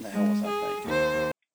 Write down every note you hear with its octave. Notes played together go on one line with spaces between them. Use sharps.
G#3
G#4
D#2 C5